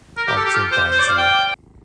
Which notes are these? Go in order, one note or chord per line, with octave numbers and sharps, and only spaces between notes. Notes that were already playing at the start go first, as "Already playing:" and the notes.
A#4
G4
A4
G4
F4
C5
C5
D5
F5
G5